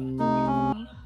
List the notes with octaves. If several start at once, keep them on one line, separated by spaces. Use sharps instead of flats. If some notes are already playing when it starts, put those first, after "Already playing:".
Already playing: C3
D#4
C#4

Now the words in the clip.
嗯